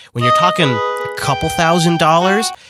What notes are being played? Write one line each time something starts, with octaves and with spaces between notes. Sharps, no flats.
D#5
G#4 B4
G5
F#4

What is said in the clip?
when you're talking a couple thousand dollars